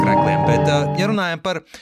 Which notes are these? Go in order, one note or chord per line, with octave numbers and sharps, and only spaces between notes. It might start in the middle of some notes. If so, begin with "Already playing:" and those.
Already playing: C3 D#3 G3 A#5
G#5
D3 G3 G#5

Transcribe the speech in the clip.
krekliem. Bet, eh, ja runājam par